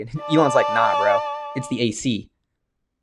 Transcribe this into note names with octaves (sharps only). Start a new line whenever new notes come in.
D5 A5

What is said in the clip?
And Elon's like, nah, bro, it's the AC